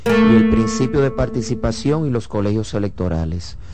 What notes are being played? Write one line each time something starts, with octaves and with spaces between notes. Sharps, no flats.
A3 A#3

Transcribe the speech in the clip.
y el principio de participación y los colegios electorales.